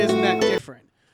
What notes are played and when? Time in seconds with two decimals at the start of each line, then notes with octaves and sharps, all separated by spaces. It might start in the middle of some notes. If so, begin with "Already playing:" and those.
Already playing: A2 F3 A3
0.09 F#4
0.41 A4 B4